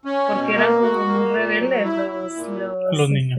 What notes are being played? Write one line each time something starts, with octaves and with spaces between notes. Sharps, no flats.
C#4
B2
A#3
F#4
A#3
A#2
F#3
E4
E4
A#2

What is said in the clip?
porque eran como muy rebeldes los los, Los niños.